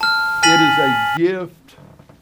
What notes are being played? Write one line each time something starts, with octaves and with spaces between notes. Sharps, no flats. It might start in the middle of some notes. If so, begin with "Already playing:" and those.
A5 F6
G#5 F6 A6 B6 D#7 F#7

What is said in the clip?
It is a gift